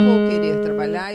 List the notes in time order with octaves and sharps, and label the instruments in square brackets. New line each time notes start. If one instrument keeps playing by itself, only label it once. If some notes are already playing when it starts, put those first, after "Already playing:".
Already playing: [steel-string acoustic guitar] G#3